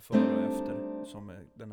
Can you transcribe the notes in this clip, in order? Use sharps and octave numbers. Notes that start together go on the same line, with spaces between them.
G3 A3 C4 D4 D#4